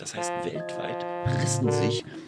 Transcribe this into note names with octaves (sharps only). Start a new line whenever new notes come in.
F3
F3 D#5 G#6
A2 C#3 C4
D3 F#4 A#4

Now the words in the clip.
Das heißt, weltweit rissen sich